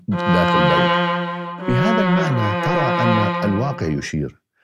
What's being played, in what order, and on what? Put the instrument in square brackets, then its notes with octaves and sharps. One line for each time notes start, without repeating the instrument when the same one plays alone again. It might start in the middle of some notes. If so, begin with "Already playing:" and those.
[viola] F3
F#3
F3